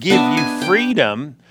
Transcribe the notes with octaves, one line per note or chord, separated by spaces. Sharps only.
B3 D4 D#5 E5
G#5
G5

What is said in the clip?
give you freedom.